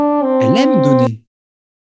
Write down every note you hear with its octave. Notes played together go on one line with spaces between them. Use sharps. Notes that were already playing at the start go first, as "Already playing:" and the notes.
Already playing: D4
C4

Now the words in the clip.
elle aime donner.